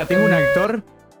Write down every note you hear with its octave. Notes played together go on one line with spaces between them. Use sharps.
C#5